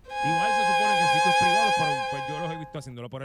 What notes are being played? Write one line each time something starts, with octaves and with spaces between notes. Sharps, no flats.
C5 G#5